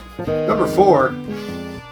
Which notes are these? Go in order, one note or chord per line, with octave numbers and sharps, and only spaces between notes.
F3
D#3 B3
G#3
F2
D3
B3
G#3
F2